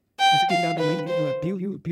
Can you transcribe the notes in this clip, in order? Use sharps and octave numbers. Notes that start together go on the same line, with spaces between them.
G5
F5
B4
C5